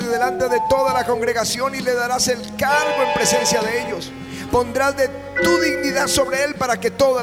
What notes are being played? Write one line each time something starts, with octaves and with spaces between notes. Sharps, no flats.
F#5
F#4
F5
A5
A5
F5
A4
A4 B4 D5 G#5 A5
F4 C5 F#6 B6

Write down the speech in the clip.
y delante de toda la congregación y le darás el cargo en presencia de ellos. Pondrás de tu dignidad sobre él para que toda